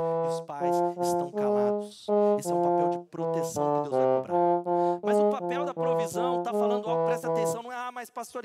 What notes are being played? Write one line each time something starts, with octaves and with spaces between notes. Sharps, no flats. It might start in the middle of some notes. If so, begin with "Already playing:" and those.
Already playing: E3
F3
F3
G#3
G#3
F3
E3
D3
C3
F3
F3
G#3
F3
E3
F3
G#3
E3
E3